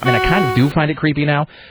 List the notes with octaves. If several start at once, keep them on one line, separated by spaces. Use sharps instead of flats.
F#4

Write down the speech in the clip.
I mean, I kind of do find it creepy now,